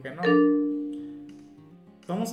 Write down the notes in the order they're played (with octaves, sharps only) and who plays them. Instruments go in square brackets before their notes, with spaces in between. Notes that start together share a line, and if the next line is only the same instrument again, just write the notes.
[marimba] D4 A4 A#4